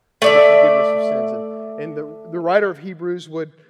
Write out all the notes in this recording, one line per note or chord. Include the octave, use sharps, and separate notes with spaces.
A3 D5 E5